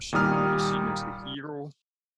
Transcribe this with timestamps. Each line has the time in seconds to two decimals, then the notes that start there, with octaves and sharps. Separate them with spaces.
0.13 A#2 D#3 G3 D#6 F6